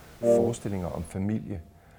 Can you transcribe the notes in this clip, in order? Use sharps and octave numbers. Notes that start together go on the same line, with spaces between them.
A#2 G3 A#3 D5